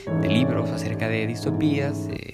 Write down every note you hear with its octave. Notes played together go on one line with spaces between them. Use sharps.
G#2 E3 A3 C#4 C#5
D5
G#2 E3 A3 C#4 E4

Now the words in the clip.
de libros acerca de distopías,